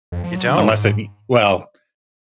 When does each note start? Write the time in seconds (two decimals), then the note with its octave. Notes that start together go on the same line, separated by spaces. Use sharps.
0.12 F2
0.24 F3
0.35 F#3
0.47 D3
0.59 G#2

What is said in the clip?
You don't. unless it well